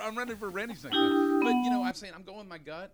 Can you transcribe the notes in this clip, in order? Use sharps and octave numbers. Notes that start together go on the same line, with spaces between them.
D4 E4 G4 G5 D#6
B3 F#5